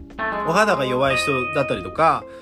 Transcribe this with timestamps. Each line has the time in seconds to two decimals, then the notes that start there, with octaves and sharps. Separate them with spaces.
0.19 A3
0.32 G#3
1.10 D#5